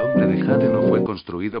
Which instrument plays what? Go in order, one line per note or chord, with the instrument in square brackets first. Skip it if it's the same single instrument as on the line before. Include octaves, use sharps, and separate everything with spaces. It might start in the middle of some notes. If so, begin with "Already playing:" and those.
Already playing: [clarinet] D5
[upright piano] D#3 F#3 C4
[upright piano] A#2 A3 C4 [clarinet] C5
[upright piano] C3 F#3 A#3 D4 F#4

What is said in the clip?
hombre de Jade no fue construido